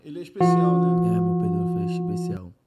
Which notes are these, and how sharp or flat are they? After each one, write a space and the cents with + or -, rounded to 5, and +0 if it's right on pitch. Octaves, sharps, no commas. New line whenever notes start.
F3 -40 F#4 -40